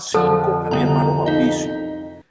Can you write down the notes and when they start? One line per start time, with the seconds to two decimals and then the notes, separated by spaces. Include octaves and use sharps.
0.14 F2 D3 F3 A4
0.71 C2 D3 B3 A#5
1.26 D#4 D#5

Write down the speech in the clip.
cinco a mi hermano Mauricio.